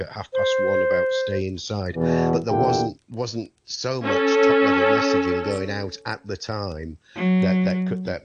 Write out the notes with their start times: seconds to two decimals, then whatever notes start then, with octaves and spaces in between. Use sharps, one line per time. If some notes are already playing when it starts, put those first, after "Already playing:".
0.33 C5
1.95 E2 B2 E3
2.48 E2 A#2 D3 E4 G4 G5
4.04 C#4 A4
7.16 F#3